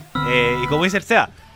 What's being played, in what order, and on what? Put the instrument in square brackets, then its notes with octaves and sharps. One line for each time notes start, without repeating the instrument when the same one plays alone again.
[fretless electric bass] D#1 D3 C4 [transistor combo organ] B3 B5 [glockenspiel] E6 F6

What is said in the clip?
Eh, y como dice el SEA,